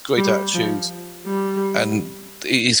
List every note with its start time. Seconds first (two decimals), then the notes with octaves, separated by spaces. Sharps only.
0.17 G3
0.54 F3
1.26 G3